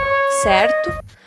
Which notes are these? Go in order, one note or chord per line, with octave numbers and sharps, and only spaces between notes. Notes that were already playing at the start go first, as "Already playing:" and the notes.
Already playing: C#5
D#5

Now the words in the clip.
certo?